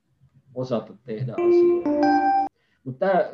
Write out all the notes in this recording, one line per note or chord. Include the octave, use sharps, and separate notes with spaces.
F4
D4
G5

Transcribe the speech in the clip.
osata tehdä asioita. Mutta